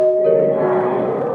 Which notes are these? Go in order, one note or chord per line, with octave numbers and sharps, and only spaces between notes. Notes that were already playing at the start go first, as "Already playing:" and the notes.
Already playing: F#4 D#5
A#4 C#5
F#4